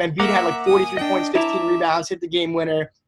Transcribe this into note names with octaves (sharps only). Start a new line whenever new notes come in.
A#3 E5 F#5 A#5 D6
G#5 D#6
D4 D#5 G5
E4 E5 A5 A#5 D6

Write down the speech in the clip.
Embiid had like 43 points, 15 rebounds, hit the game winner.